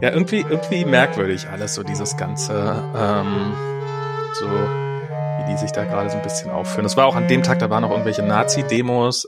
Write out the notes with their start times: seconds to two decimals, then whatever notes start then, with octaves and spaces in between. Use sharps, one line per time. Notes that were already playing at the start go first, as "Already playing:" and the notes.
Already playing: F3
0.10 G4
0.28 C#3 A4
0.36 D3
0.44 D#3
0.52 E3 D5
0.69 F3
0.79 G#4
0.86 F3 A4
1.02 E3
1.18 D#3
1.84 D3
1.94 C#3
2.06 D3
2.37 G4
2.49 G#4
2.71 G4
2.92 G#4
3.14 D3 A4
3.22 C#3 G#4
3.31 C3
3.38 C#3 G4
3.50 G#4
3.79 A4
4.45 C#3
5.01 D#3
5.09 D3 D#5
5.75 E3
5.82 F3
5.89 E3
6.41 F#3
7.06 F3
7.71 F3 D5
7.84 F#3 D#5
7.98 D5
8.12 D#5
8.20 F3 D5
8.36 C#3 D#5
8.52 C#3 D5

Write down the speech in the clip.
ja, irgendwie, irgendwie merkwürdig alles, so dieses ganze, ähm, so wie die sich da gerade so ein bisschen aufführen. Das war auch an dem Tag, da waren noch irgendwelche Nazi-Demos